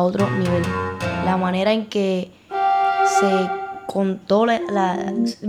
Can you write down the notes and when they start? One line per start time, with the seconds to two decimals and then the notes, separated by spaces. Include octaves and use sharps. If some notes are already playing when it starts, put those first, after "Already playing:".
0.19 B2
0.45 F#2
0.64 F#2
1.00 F2 F3 E4
2.52 G4 F5
4.57 F4
4.91 G3
5.15 A#3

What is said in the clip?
otro nivel. La manera en que se contó la, la- el